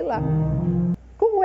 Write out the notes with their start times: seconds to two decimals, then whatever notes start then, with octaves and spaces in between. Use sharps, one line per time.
0.12 C2 D#3
0.51 E3 F3